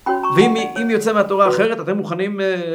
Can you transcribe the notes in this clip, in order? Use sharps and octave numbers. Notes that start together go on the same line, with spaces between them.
C#4 F#4 C#5 G5 B5
A#5 C#6
D5 F#5
D5
C#5
F#4 B4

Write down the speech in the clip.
ואם יוצא מהתורה אחרת, אתם מוכנים uh,